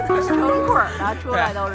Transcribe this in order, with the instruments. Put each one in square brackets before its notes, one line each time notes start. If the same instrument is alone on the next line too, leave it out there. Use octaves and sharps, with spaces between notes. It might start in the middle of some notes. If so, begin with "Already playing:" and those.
Already playing: [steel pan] F#5
F#4
D#4
C#5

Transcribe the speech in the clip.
成捆儿的出来都，是。